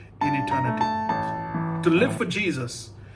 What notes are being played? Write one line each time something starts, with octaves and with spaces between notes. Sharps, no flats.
G2 A5
A#5
A3
A5
A1 A5
E3
A2